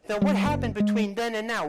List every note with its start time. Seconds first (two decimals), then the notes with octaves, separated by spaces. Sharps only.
0.22 G3
0.46 F#1
0.80 G#3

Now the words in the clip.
Now, what happened between then and now?